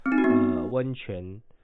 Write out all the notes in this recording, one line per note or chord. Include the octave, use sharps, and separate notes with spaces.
C4
D#4
F#4
B3
D#4